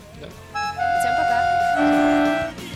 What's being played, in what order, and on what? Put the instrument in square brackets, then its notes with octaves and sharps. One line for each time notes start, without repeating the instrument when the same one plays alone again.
[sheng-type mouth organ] G#5 E6
[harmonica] F5 [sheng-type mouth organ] F#5
[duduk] D4 [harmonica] E5 G5